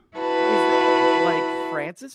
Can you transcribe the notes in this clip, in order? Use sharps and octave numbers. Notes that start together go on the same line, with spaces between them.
E4 F#4 B4 A5 B5